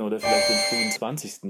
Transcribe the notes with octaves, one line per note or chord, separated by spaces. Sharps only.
D5 G5 C7 C#7